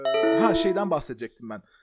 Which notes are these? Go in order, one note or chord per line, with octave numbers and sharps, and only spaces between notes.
E5
A4
E4
E5
F4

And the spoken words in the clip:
ha şeyden bahsedecektim ben.